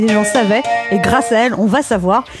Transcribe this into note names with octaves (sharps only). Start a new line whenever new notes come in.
G#3
D4
A#3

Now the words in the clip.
les gens savaient. Et grâce à elle, on va savoir.